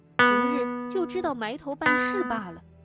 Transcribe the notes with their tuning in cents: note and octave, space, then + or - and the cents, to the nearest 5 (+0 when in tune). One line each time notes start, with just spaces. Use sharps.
B3 -15
B3 +20